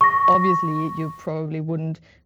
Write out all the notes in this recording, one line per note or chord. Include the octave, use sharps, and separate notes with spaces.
C#6 A#6